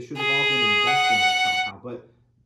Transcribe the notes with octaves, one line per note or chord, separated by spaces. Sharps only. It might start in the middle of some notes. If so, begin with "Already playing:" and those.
G#4
F#5